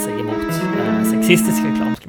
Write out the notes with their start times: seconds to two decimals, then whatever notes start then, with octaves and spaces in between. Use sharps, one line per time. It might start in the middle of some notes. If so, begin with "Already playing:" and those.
Already playing: G#3 D#4
0.29 E4
0.49 E3
0.61 F#3
0.73 G#3
0.85 A3
1.42 D#4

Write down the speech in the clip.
sig emot. Eh, sexistisk reklam skulle